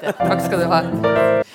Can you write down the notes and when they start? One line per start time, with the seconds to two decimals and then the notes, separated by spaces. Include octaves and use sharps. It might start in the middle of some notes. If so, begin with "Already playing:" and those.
0.20 F2 C3 E3 D5 F5
0.56 F2 C3 E3
0.92 A2 E3
1.04 A#4 D5
1.15 C5 E5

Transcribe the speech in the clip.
det. Takk skal du ha.